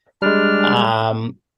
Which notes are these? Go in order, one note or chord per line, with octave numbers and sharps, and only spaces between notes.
G3 G#3 D4 F6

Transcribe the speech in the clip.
um,